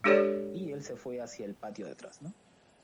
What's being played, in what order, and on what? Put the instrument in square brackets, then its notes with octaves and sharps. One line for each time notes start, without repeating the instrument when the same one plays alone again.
[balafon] G#3 D4 G4 A4 C#5 D5